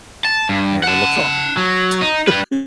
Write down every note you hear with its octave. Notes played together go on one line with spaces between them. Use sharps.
A5
G2
F#5 A5
F#3
D#4
G3 B4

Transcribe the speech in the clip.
And it looks awful.